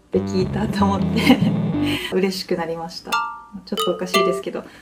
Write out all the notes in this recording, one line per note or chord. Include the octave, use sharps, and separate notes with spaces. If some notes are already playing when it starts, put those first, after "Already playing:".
G2
F1 C#2
F#2
F2 E3 G3
A#2 D#3 F3 G#3
G1 D4
A5 A#5 D6 F6
A4 D#6 F#7
G4 E5 D6 C7 F#7 G7